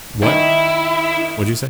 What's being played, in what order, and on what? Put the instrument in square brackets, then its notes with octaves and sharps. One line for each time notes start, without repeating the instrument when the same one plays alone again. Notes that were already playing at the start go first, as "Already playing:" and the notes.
[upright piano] D#3 [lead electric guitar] E4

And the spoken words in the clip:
What? What'd you say?